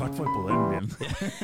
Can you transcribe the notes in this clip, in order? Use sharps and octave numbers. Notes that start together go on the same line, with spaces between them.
C#3
B5
E3 G3 C6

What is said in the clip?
hvert fall på den bilen.